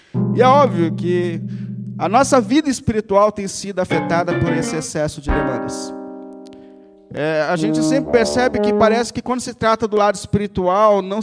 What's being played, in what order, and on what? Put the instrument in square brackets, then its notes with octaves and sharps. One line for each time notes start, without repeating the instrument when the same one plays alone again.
[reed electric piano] B2 F3 G3 G#3
[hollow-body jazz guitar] B1 D3 A4 C5 G#5
C#2 C3 E4 F4 D5
C#3 B3 D4 A4
A#3 C4
[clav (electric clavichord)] G3 D#4 C#5 [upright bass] C4
[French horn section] D#3
D2
G#3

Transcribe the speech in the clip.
E é óbvio que a nossa vida espiritual tem sido afetada por esse excesso de demandas. É, a gente sempre percebe que parece que quando se trata do lado espiritual, não